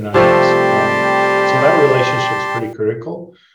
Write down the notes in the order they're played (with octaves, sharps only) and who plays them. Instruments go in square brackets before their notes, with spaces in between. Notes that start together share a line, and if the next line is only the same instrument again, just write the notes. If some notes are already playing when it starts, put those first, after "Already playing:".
[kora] C3 F3 A3 [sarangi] G3 [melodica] G4 A5 C6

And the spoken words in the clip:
90s. Um, so that relationship is pretty critical.